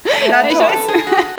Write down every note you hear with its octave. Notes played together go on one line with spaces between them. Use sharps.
A3
B4
A4
G#4
F#4
F#4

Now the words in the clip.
Na toll. Weiß,